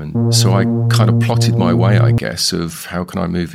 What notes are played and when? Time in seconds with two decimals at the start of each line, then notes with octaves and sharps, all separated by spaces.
0.15 A#2
1.34 A#2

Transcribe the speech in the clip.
And so I kind of plotted my way, I guess, of how can I move